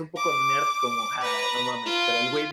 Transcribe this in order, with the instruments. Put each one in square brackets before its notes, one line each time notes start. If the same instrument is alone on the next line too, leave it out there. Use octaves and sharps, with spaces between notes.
[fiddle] D6
B4 A#5
F4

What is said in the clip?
un poco nerd, como, "Ah, no mames, pero el güey